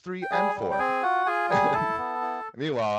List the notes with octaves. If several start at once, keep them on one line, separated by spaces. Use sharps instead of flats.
G5
G3 G#4 G#5
G3
G5
C4 G#4 G#5
F4 F#4 F#5
F4 G#4 G#5
G3 G#4 G#5
E4 A4 A5
B3
E4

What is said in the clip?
three and four. meanwhile,